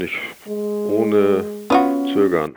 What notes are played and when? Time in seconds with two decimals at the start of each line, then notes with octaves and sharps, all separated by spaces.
0.48 G#3
1.70 B3 C#4 F4 F#4